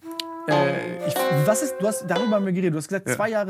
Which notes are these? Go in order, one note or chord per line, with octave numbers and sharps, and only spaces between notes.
E4
F3 G#4
D5
C4 F#4 C5
B4